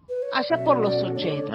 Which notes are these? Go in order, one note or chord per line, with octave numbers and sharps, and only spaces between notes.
B4
C#5
D5
B2 F#3 C#4 F#4 A4 E5
D5
D5
D3 A3 D4 A4 C#5 D5